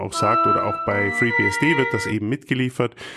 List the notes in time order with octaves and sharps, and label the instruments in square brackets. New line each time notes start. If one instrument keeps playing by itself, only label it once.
[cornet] E4 [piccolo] E6
[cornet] A#3 [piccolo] B6
[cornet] A#4